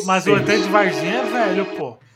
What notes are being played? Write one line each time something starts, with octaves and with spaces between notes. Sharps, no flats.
D#4 E4 F#4 G#4 D#5 G#5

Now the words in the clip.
o, mas o ET de Varginha é velho, pô.